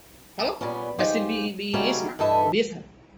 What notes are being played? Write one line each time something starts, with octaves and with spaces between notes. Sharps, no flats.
A#2 G3 B3 C#4
D#4 F4 G4 G#4 C5
C#3 F#3 G3 A3 C#4 D#4
G2 E3 A4 D#5 E5